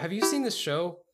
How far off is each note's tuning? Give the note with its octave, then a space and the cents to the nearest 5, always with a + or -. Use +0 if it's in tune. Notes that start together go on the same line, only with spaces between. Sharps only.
E4 +0 G4 -25